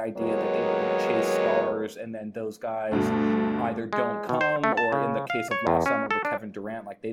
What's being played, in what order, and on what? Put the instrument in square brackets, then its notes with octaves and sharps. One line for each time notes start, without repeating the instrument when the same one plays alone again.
[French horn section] D#2 F#3 G#3 B3 A#4 C#5
[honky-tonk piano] D2 G2 B2 [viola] A3
[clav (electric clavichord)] G#3
B2
C5
A3
A5
C#3
F5
C#5
E2
C#4
A4
D4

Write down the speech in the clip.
idea that they were going to chase stars and then those guys either don't come or in the case of last summer with Kevin Durant, like they